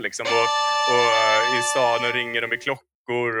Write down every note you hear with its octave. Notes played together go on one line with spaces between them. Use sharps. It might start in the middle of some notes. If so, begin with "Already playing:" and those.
D5 A5